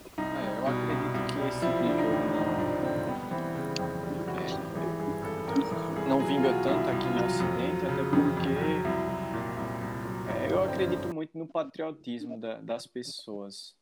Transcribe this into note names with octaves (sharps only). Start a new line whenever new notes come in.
C2 D#4
G3
B2
C2
C2
G3
F3 E4
D3 D4
D#4
D#2
E1 D#4
F3 D4
D3 C4
G3 B3
E3 C4
C#3 C4
F2 C4
G3
E3 F#4
G#1 G4
E3 G#4
G2 G#4
G#1 A4
G#1 A#4
E3 A#4
C2 G#4
F#3 G#4
F4
B2 F#4
C2 E4
C2
F4
F#3
F2
F#3
C#3
F2
F2
F#3
C2 E4
F#3
A#2
C2
C2
F#3
G1 E4
D3 D4
C4
F#2 C#4
C#4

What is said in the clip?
É, eu acredito que esse tipo de jogo não. é, não vinga tanto aqui no Ocidente, até porque é, eu acredito muito no patriotismo da- das pessoas.